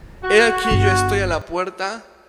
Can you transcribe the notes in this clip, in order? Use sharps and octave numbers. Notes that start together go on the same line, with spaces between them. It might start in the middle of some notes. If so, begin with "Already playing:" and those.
F#4
G1